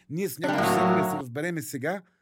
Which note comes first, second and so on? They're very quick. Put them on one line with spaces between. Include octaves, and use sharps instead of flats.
D4 G3 A#3 A2 F#3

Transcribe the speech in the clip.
Ние с някой ще седнем да се разбереме сега,